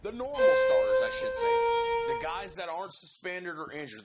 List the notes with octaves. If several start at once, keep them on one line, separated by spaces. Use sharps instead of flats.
C5
C5
A#4